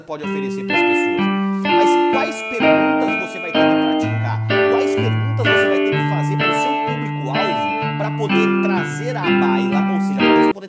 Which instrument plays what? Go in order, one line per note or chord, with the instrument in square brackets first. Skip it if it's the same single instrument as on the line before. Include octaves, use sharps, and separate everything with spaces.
[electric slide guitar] G3
D4 F4
G3
D4 F4
A3
C4 D#4 A#4 D#5
A3
C4 D#4 A#4 D#5
A2
A3 D4 G4 D5
A2
A3 D4 G4 D5
D3
A3 D4 A4
D3
A3 D4 A4
D3
G3 C4 F4
D3
G3 C4 F4
G3
A#3 D#4 G4 A#4